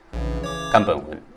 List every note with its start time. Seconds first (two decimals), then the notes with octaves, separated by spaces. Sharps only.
0.13 A#1 C#3 E3
0.43 C#5 D6